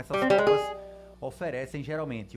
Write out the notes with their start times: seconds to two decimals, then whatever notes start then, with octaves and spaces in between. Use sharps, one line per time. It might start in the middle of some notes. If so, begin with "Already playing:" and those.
0.13 G3
0.22 C4
0.30 G3
0.38 G#3
0.47 G#4